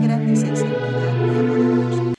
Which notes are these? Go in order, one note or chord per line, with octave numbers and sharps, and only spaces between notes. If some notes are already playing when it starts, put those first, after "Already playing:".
Already playing: D3 A3
G#4 B4
B2 B3
F4 A4
F4